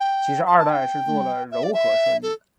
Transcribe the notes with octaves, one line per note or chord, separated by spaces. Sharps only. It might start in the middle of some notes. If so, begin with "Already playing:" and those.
Already playing: G5
A5
A5
G5
E5
D5
E5
A4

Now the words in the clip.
其实二代是做了柔和设计